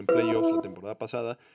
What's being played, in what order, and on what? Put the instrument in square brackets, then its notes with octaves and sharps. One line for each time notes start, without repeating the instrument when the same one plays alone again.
[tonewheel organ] E4 [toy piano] B4
[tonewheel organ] E4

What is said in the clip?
en playoffs la temporada pasada,